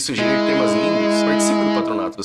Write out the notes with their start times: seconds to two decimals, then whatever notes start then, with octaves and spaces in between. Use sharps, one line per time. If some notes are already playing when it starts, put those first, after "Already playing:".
0.19 G#3 E4 D#5